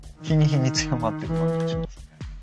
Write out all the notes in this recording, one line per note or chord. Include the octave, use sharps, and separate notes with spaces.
D#3
E3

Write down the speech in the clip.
日に日に強まってる感じがしますね。